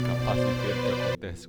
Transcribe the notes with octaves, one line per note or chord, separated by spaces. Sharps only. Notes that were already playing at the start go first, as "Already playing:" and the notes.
Already playing: B2 D5
C5
B4